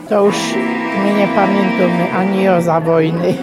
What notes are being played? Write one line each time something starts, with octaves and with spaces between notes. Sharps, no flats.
E3 A#3 C4 G4 E5